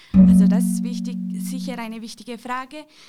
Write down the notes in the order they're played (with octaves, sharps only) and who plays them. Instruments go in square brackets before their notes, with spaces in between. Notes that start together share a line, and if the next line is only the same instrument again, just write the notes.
[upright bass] F#3 A#3